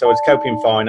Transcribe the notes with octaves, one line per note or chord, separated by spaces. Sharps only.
D5 A5
D#4
D#4